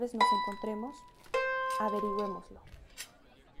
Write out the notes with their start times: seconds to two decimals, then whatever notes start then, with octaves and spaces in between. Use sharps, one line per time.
0.21 B5
1.34 C5